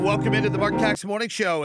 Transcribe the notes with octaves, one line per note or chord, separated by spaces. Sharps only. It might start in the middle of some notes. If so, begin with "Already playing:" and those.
Already playing: C2 D#3
C3
C3
C3
C2
D#3 A#3 C4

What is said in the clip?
Welcome into the Marc Cox Morning Show.